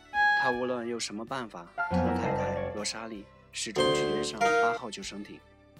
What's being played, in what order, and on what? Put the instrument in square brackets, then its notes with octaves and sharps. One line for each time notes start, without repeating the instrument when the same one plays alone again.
[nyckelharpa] G#5
[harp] F5 A5 F6
F2 F#3 B3 G#5
E4 A#4
F#1 G3 D#5 A5 C7
D5
C#5
[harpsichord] D2 C5 C6
[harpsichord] D#4 A#4 [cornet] F5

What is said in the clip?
他无论用什么办法，他的太太罗莎莉始终拒绝上八号救生艇。